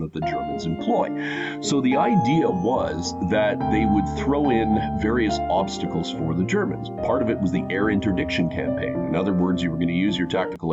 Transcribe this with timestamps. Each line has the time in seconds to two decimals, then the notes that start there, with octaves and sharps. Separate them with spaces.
0.22 F4 F5
0.51 G#3
0.79 D4
1.07 D3
1.35 F4
1.64 G#3
1.91 A#3 G#5
2.19 C3
2.48 G3
2.76 F2
3.04 A#3
3.32 C3
3.60 D2 G5
3.88 D3
4.17 G#3
4.44 D2 G5
4.73 D2
5.01 D3
5.29 F4 F5
5.57 G3
5.86 C4
6.13 A#2
6.41 F4
6.69 G3
6.98 F2 D#5
7.27 C3
7.54 G3
7.83 F2
8.11 F2
8.39 C3
8.67 C3 D5
8.95 F3
9.23 C4
9.51 C3
9.79 C3
10.08 F3
10.35 D4 A#4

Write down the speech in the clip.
that the Germans employ. So the idea was that they would throw in various obstacles for the Germans. Part of it was the air interdiction campaign. In other words, you were going to use your tactical